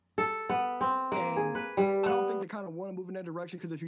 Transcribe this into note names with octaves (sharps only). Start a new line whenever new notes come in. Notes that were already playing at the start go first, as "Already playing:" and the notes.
A4
B3
C4
A#3
G#4
B4
G3
B3